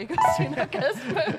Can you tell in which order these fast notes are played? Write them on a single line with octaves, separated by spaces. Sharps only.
A5 B5 F#5 E5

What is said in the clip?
faker sin orgasme.